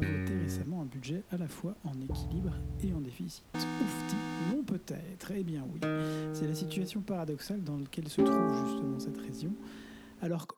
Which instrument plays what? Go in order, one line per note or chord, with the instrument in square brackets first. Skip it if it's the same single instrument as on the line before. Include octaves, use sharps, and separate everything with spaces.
[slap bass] F#2
[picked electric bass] B1 E2 D3
[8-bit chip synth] E3 B3 D#4
[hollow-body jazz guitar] D#3
[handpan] A3 C#4 G4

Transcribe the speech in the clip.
voté récemment un budget à la fois en équilibre et en déficit. Oufti, non peut-être. Eh bien oui, c'est la situation paradoxale dans laquelle se trouve justement cette région. Alors